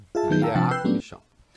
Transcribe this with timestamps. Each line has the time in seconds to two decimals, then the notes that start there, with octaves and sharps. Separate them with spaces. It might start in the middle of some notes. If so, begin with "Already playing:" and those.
0.15 F4 G#4 E5 A5
0.30 D#3 F#3 B3 D#4 G#4 G6
0.42 F5 G5 A5 A#5 E6
0.55 C3 F3 D4 A6
0.71 B4 G5 E6 F#6 G6 C7
0.84 F#3 G3 A3 B3 C#4 D4